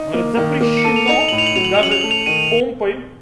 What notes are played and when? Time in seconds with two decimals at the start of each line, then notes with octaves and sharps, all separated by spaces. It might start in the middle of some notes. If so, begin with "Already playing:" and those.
Already playing: D#4
0.14 A#3
0.37 D#3
0.61 A#3
0.77 C#7
0.84 A4 D#7
0.96 F7
1.08 D#4 F7
1.20 F7
1.28 A2 F#7
1.38 F7
1.47 F#7
1.56 F#3 F7
1.65 F#7
1.75 F7
1.79 C#4 F#7
1.92 F7
2.01 A3 F#7
2.11 F7
2.26 D#3 D#7